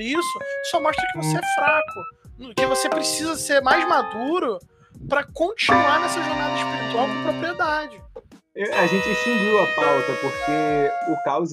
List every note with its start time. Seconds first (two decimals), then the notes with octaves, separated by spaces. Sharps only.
0.15 C6
0.41 C#5
0.74 C#5
0.98 F#5
1.15 D#3
1.43 G5
1.67 D#5
1.88 E6
2.58 G4 C5
2.92 D#3
3.71 C4 A4 G#5 D#6
5.69 C3 D5 F5 A#5 B5 D6 A6
8.73 B4 D#5 A#5 C#6 E6
9.81 D#4 B4 C#5
10.41 F5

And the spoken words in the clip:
isso, só mostra que você é fraco, que você precisa ser mais maduro para continuar nessa jornada espiritual uhum. com propriedade. A gente extinguiu a pauta, porque o Caos,